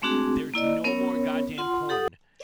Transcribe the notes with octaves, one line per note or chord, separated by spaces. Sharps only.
G#3 A3 C4 D4 F#4 G#4
A#3 E4 D5 D#5
B3 C#4 A#4 C#5
F4 F#5 C6
G4 A4 F#5 D#6